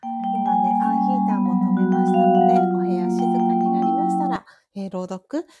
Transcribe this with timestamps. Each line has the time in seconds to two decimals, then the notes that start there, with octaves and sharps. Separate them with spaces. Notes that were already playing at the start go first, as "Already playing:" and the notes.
0.03 A#3 G5
0.20 G3 G5
0.35 A#3
0.46 G#5
0.51 G3
0.67 A#3
0.83 C#4
0.97 G3
1.14 G3
1.29 B3
1.46 F#3
1.61 F#3
1.77 F#4
1.92 F#3 G5
2.08 F#4
2.14 F5
2.24 F#4
2.35 F#5
2.41 F#3
2.56 F4
2.71 F4
2.87 A#3
3.04 A#3
3.19 A#3 G5
3.34 A#3
3.40 G5
3.51 A#3
3.61 G5
3.66 C#4
3.82 E4 G5
3.98 F#3
4.14 F#3